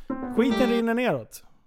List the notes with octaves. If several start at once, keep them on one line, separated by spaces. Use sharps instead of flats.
C4
B3
A#3
G3 A3 G4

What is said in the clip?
Skiten rinner neråt.